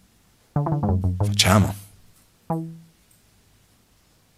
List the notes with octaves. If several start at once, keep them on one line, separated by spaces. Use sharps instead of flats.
D3
E3
D3
G#2
F#2
F#2
G#2
E3